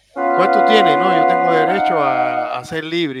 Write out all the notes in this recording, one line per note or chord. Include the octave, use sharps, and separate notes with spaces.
B3 C#4 F4 B4 F5
D#4 F5 F#5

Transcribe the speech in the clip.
¿Cuál tú tienes? No, yo tengo derecho a, a ser libre.